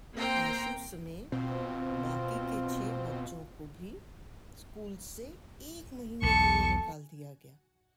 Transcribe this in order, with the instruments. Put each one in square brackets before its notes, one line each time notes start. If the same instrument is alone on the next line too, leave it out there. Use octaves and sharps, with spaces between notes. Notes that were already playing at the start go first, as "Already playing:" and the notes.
[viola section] A#3 C4 G5 A#5 C6
[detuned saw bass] B2 [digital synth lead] C4 [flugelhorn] F4
[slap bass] B1 E2 [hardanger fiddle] A4 C#6